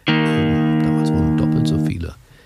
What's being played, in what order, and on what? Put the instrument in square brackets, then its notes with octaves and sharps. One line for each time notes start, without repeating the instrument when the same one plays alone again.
[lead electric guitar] D#3 A#3